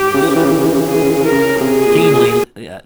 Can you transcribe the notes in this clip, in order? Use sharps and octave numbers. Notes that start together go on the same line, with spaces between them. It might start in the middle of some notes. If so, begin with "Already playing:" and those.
Already playing: G4
C#3
E3
C#3
E3
C#3
E3
C#3
E3
C#3
E3
C#3 G#4
E3
C#3
E3
C#3
E3 A#4
C#3
C3 G#4
A#2
A#2